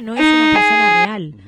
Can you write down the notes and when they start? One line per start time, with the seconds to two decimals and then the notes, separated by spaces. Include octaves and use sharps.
0.18 D#4
0.55 G#4